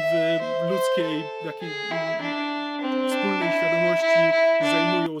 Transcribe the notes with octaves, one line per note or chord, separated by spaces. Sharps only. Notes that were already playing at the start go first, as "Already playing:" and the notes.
Already playing: E5
C5
C5
A4
G#4
E4
D4
C4
D4
E4
E4
E4
D4